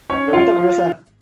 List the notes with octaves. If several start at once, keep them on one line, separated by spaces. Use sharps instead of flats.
C#4 C#5
F4 F5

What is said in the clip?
Pregunta curiosa.